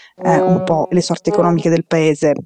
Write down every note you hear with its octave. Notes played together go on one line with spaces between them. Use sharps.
F#3
G#3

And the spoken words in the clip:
eh, un po' le sorti economiche del paese.